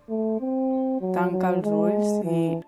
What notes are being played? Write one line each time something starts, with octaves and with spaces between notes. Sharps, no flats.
A3
C4
F#3
F#3
G#3
E3